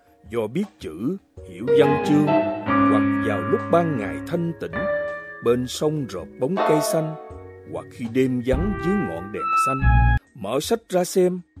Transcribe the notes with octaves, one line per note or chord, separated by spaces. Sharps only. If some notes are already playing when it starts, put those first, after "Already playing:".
A#4
F#2 E3 G#3 B3 G#4 G#5
G3
G#2 F#3 D#4 C5 E5 A5
G#2 C#4 D6
D5 A6
A3 F#4 A4 D#5 F5
E4 G4
E6
A#1 C#3 G#5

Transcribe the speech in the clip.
do biết chữ, hiểu văn chương, hoặc vào lúc ban ngày thanh tĩnh, bên sông rợp bóng cây xanh, hoặc khi đêm vắng dưới ngọn đèn xanh, mở sách ra xem,